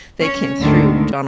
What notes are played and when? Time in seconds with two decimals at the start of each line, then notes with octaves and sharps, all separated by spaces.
0.19 C#4 C#5
0.59 D2 G#2 D3 D#3